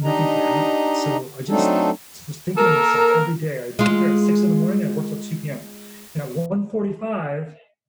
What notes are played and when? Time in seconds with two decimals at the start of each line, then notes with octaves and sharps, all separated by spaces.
0.04 D4 D#4 G4 D#5 A#5
1.49 F#3 A3 C4 D4 D#4 A4
2.57 A#3 A4 A#4
3.79 G#3 F4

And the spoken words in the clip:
nothing could happen. So I just was thinking to myself every day. I'd get there at six in the morning. I'd work till 2 p.m. And at 1:45,